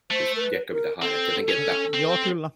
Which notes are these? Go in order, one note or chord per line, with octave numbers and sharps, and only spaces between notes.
A3 C5
A#4
B4
A#4
C4 A4
C#4
C4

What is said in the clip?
Siis tiedätkö mitä haen? Että jotenkin, että... Joo, kyllä.